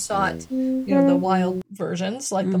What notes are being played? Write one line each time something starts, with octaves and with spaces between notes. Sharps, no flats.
E2
C4
C#4
F#3